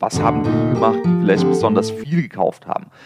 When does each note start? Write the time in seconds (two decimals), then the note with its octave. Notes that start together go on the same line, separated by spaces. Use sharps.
0.12 E2 B2 D3
0.44 D2 A#2 D#4
0.75 A#3 G4 G#4 A#4
1.04 F3
1.35 D3 F3 C4 G4
1.61 A2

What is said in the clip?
Was haben die gemacht, die vielleicht besonders viel gekauft haben?